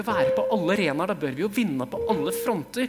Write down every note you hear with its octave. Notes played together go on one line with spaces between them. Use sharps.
C5
A#4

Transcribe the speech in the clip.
jo være på alle arenaer. Da bør vi jo vinne på alle fronter.